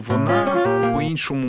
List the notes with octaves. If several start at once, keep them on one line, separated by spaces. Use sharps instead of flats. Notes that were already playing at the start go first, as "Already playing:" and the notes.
A2
C#4 F4
C#4
F4
A#2 G4
A#3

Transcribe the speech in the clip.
вона по-іншому